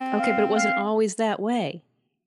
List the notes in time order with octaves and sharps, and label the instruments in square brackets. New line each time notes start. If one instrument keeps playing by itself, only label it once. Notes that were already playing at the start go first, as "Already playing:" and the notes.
Already playing: [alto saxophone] C4
[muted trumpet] F5
F5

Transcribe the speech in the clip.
Okay, but it wasn't always that way.